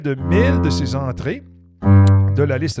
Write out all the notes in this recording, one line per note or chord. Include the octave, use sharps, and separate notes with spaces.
F2
G2